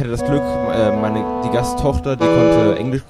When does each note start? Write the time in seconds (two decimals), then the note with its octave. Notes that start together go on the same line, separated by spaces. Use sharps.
0.19 B3 C#5
0.96 A3
2.20 E3 G#4 D5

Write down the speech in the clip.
hatte das Glück, äh, meine, die Gasttochter, die konnte Englisch